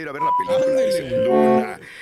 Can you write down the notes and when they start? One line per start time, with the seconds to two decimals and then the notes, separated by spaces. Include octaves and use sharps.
0.19 B5
0.48 C5
1.10 C5
1.28 A3 F#4